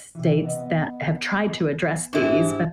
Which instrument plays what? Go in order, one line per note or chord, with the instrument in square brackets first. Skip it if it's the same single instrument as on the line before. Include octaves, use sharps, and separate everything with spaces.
[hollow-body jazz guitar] C3 E3
B3 D#5
[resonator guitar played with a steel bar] G#2 E4 [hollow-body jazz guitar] D4 G4 G#4